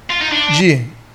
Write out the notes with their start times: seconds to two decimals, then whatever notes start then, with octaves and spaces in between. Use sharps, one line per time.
0.10 F4
0.22 D#4
0.32 D4